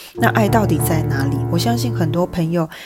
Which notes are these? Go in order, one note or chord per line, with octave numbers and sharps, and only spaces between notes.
E1 A#2
D2
D2
C#3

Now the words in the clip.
那爱到底在哪里？我相信很多朋友